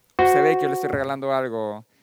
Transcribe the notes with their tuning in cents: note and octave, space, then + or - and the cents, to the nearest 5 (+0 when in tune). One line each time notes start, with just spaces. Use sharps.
F#4 +0 C5 -20